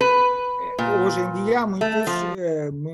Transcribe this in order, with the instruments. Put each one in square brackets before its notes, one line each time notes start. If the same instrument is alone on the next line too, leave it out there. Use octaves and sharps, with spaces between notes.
[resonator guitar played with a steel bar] B4
A#2
A3
F3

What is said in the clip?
hoje em dia há muitas, é,